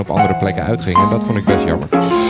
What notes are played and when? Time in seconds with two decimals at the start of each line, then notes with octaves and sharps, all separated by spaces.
0.17 E3 C5 F#5
0.95 G#3 A#3 C6
1.47 G#3 A#3 C#4 D#4 F#4 G#4
1.93 F3 C#4 G#4 A4
2.11 A2 F4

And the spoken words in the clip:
op andere plekken uitging. En dat vond ik best jammer.